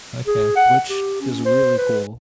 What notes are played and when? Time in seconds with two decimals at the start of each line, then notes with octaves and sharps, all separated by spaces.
0.27 G#4
0.56 F#5
0.89 G4
1.21 C#4
1.45 C5
1.77 B4